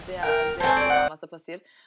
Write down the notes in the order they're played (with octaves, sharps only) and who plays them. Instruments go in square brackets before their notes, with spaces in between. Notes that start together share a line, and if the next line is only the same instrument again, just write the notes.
[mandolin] A#4 G5
[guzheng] C4 C5 [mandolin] A4 C#5 G#5
[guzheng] D5
[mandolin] F#5